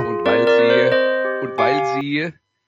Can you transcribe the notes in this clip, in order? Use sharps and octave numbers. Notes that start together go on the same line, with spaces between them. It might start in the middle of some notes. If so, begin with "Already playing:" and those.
Already playing: F4 G#4
C4 A#4 D5
A#4 D5
C4
C5
C4 C5 D#5
G4
G4 F5 G#5